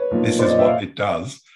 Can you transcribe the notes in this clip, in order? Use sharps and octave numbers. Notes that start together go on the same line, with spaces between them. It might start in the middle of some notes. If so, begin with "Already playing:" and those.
Already playing: B4 C#5
B1 A#2 F3
C5 D5
C#5 D#5
E5
F5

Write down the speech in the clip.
this is what it does.